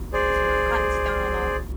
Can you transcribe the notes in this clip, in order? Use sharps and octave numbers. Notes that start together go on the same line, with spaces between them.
G#4 C5 D5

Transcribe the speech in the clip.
その感じたもの